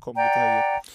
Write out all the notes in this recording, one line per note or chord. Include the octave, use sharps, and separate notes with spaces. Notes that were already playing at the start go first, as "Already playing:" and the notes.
D5 F#5 G5 A#5